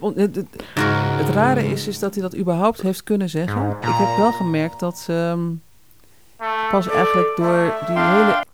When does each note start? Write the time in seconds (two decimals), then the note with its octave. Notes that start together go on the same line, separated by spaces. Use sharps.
0.77 C#2 G#2 F#4 A#4
3.48 G#2
3.83 A#2 A#5
6.41 A3
6.89 A4 D5
7.41 A3 E5
7.96 D4 F5 G5 C6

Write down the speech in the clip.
Het, het, het rare is, is dat hij dat überhaupt heeft kunnen zeggen. Ik heb wel gemerkt dat um, pas eigenlijk door die hele,